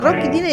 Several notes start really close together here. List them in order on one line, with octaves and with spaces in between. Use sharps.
F#3 A#2 D3 A3